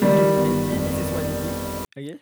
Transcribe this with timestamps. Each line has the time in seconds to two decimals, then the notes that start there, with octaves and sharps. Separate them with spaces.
0.01 D#3 G3
0.36 G1
0.71 F2